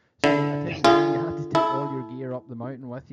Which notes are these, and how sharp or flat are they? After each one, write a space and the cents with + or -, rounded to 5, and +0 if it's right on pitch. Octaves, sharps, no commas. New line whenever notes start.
D3 -20 E4 +0
D3 +0 F4 -35 G#4 -20
E4 +0 A4 -35